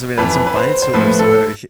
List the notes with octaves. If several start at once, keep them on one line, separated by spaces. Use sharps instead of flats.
F2 E3 B4
B4
C5
C5
A2 F3 B4
A4